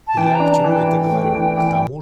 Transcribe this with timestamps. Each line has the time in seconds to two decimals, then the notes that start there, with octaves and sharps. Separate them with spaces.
0.07 A5
0.17 E3 G5
0.35 A#5
0.40 D4
0.52 A5
0.64 E3
0.70 G5
0.87 E3
1.10 A3
1.34 E3
1.57 E3